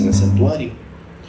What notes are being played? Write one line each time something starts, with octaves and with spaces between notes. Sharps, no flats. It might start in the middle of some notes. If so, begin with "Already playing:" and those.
Already playing: G#3 C4
G2